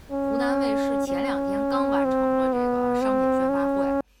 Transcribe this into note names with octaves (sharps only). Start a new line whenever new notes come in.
C#4
C#4
C4
B3
C4
C#4